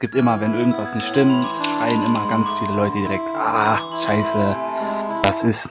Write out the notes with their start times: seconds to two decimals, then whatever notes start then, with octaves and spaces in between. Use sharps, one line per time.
0.07 G#6
0.13 E3 F6
0.42 E4
0.71 B3 E6
0.86 G#6
1.01 A2 E6
1.14 C6
1.30 E3 B5
1.40 C6
1.44 D6
1.59 D4
1.88 G#3 B5
2.02 C6
2.17 G#2 C6
2.31 C6
2.46 A3 D6
2.75 D3
3.04 E4
3.33 D3
3.62 E3 E6
3.77 D6
3.92 E4 C6
4.07 C6
4.21 A3 C6
4.35 B5
4.49 C3 G#5
4.65 A5
4.79 G#3
5.09 E4